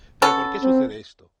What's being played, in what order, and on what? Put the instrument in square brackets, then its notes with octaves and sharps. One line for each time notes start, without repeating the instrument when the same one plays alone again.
[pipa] B3 C#4 A4
[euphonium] C4